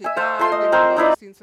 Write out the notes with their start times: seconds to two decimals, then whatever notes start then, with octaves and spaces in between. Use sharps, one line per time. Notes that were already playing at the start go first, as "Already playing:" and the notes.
0.04 E5 G#5
0.17 C5 F5
0.39 A3 F4 C6
0.52 D#5
0.72 C4 A#4 C5
0.97 D#4 E4 B4 D5